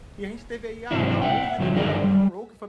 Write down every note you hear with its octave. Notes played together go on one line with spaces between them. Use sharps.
G#2 C3 E3 F#3 D4 E4
E5 F#5 G5
G2 C#3 F3 F#3
G2 D3 D#3 G#4 A#4 D5
G3